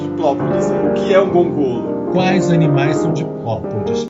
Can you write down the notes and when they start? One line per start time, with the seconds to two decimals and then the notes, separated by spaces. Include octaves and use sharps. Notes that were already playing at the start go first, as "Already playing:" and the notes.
Already playing: G2 D3 F3
0.39 D2 D3 F3
0.51 G3
0.62 G#3
0.72 G3
0.84 G3 A#3
1.29 F2 C3 F3
1.75 D#4
1.84 A#3 D4
2.07 F4 G#4
2.18 D#2 D3 F3 C4 D#4
2.29 D4 F4
2.40 D4 F4
2.51 D4 F4
2.63 D#4 G4
2.74 D4 F4
2.85 D#4 G4
2.96 G#3
3.07 C2 C3 D#3 G#3
3.64 G3
3.75 G#3
3.86 A#3